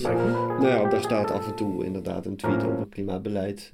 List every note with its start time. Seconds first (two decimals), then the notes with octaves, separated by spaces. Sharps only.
0.05 A#2 F3 A#3 G#4
0.20 A#4
0.35 B4
0.50 G#4
0.64 G4
0.85 G4
1.05 G#4
1.24 A4
2.44 A2 F3 A#3 C#4 A#4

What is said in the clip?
Lijkt me. Nou ja, daar staat af en toe inderdaad een tweet over klimaatbeleid.